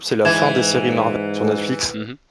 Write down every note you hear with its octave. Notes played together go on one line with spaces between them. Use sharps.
G#2 E3 E5 G#6 E7